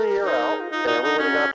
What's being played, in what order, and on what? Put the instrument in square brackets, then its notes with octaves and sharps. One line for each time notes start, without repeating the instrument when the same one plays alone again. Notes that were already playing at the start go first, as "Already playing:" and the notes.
Already playing: [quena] A#4
[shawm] D#4 [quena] C5
[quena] A#4
G#4
F4
[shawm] D#4 [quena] F4
[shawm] D#4 [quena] F#4
[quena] F4
[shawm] D#4 [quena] A#4
[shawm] C#4 [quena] F#4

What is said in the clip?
the year out, and everybody got